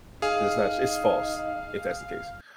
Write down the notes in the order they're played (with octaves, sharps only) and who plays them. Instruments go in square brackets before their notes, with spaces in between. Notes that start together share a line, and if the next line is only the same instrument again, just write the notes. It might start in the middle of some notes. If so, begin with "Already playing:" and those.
[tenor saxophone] D#4 [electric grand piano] G#4 [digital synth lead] F5